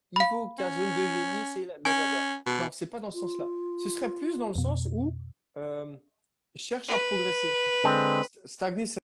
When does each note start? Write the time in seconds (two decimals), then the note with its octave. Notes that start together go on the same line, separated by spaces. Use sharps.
0.16 F5 B5
0.58 C#4
1.85 C#4 G#5
2.46 B2
3.14 F4
4.56 F2 B2
6.88 B4
7.84 D3 G#3 C4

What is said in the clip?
Il faut que ta zone de génie, c'est la- blablabla. Non, c'est pas dans ce sens-là. Ce serait plus dans le sens où euh, cherche à progresser. St- Stagner, c'est